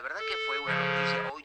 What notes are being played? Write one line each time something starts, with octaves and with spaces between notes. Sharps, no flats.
A4
C#3 F3